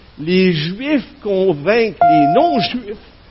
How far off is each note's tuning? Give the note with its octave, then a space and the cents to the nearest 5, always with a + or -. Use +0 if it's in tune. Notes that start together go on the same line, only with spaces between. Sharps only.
F5 -5